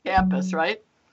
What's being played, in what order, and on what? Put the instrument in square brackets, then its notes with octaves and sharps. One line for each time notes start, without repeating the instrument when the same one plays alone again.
[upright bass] F#3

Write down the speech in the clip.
Campus, right?